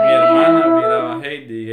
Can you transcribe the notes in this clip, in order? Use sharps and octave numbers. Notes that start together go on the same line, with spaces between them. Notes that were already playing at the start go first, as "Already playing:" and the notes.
Already playing: E5 E6
E4
E4
E4
E4
A4
E4